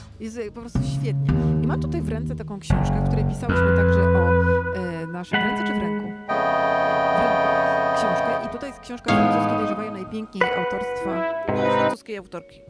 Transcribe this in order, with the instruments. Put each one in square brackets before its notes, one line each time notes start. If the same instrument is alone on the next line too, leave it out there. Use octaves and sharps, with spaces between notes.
[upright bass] C#3
D#2
[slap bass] F#1
[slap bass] F2 [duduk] B4
[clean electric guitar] G#3 F#5 B5
[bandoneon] F2 C#3 A3 B3 D#5 G5
[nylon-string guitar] A2 E3 G#3 [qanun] B3 C#5 [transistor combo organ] D#4 [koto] F5
[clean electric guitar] B4 F#5
[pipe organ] E4
[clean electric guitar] G#2 C3 [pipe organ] C4 D#4 B4